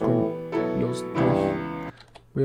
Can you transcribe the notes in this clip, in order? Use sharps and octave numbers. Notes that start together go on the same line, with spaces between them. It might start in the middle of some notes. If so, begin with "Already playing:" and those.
Already playing: A2 E3 G3 B3
B2 F#3 B3 E4 A4
C#2 G2 C#3 E3 B3 E4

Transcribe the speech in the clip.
con los... Ay, voy